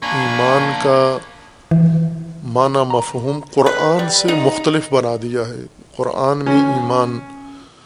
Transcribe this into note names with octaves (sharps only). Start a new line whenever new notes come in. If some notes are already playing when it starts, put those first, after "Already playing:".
A#3 D4 G#5 B5 C#6
E3
A#5
B4
G3
D#4
C#4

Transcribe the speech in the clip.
ایمان کا معنی مفہوم قرآن سے مختلف بنا دیا ہے۔ قرآن میں ایمان